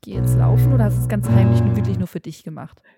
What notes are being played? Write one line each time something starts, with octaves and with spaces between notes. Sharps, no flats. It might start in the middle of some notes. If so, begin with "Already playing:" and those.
B1
F#2 A#2